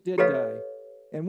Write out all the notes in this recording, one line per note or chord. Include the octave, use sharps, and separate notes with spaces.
G4 A4 B4 C#5 D#5 F5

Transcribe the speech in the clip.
did die. And